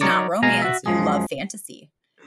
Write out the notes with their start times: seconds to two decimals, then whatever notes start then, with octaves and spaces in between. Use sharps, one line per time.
0.01 F#3 D#4 A#4 C#5 D5
0.42 B2 G#3 F5 G#5 A#5
0.62 F#4 E5
0.86 F#2 D#3 F3 G#3 G#4